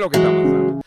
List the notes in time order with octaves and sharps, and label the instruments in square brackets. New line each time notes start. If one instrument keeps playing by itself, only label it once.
[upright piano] E3 [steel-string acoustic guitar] F#3 G#3
[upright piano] C#3